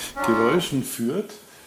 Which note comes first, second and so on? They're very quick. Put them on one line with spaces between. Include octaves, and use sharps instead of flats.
C#4 D4 F#3 F4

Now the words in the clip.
Geräuschen führt,